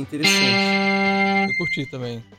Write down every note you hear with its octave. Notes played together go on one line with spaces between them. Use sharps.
G3 C7